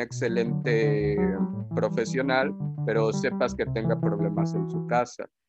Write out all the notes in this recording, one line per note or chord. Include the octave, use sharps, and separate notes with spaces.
B2
F#3
D3
D3
D3
D2
F#3
G3
A2
E3
G3
E3
D4
G3
D3
D3
D3
G3
G3
C2
C3
E3
E3
E3
E3
F#4
E3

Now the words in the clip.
excelente profesional, pero sepas que tenga problemas en su casa